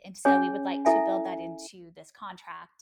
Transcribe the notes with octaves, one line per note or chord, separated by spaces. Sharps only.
C#4 G#4 C#5 G#5
E4 A4 E5 G#5